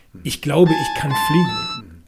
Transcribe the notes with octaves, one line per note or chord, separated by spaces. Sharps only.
G#5 A5
A5 C6
E6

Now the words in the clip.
ich glaube, ich kann fliegen.